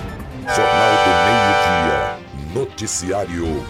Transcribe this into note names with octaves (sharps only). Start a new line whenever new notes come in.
A4 B4 D5 F#5 G5